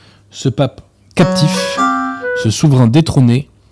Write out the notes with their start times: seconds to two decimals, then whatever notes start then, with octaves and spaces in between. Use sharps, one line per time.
1.22 F#3
1.54 B4 C#5
1.77 C4 G4 F5
2.23 B4